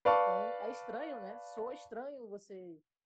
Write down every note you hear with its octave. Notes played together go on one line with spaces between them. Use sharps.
B4 D5 F5 A5 C#6